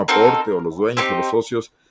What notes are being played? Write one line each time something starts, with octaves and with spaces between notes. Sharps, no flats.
C4 D#4 F#4 A4 A#4
C4 D#4 G4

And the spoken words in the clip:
aporte o los dueños o los socios